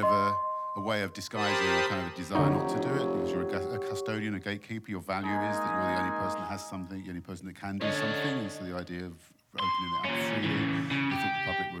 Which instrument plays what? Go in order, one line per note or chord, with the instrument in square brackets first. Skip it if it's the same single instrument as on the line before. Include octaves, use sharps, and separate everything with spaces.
[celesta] D#5 C6
[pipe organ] G4 A#4 C5 A5 B5 D#6
[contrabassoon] F1 [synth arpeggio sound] D3 D#4 [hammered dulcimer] F#3 G4 [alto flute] C#5
[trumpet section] G#3 A#3 D#4 G#5 D#6
[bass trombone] D3 [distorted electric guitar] C#4 D4 [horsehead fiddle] C#5 [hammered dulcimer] D#5
[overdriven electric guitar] C6
A#2 C#4
C#3 E3
C#3
G4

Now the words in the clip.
of a, a way of disguising a kind of a desire not to do it because you're a, a, custodian, a gatekeeper. Your value is that you're the only person that has something, the only person that can do something. And so the idea of opening it up freely, they thought the public were